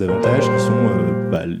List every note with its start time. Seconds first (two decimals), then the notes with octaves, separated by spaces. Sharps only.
0.08 A#2 A#4
0.24 C5
0.32 G3
0.40 C5
0.55 A#3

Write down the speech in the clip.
avantages qui sont, euh, bah,